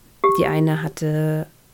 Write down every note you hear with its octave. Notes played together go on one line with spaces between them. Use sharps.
G4